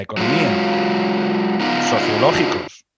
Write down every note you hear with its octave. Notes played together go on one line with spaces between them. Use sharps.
F#3 G#3 F4
B3 D#4 F4
D4 D#4 F4 F#4 G#4 D#5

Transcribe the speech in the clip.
economía sociológicos.